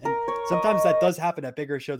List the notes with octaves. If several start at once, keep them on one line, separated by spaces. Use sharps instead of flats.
A#4
C#5
D#5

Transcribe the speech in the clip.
And sometimes that does happen at bigger shows.